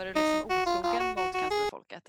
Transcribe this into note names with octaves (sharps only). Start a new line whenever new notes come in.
D#4
F#4
F4
F4
F#4
F#4
F#4
G#4